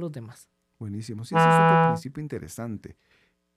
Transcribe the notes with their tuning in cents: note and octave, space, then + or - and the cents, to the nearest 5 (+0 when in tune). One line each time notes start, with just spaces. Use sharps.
E3 -5